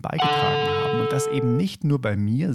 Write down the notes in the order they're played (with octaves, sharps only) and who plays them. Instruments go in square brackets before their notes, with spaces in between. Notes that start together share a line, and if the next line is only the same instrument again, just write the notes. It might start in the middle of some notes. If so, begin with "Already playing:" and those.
[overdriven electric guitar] A4 F#5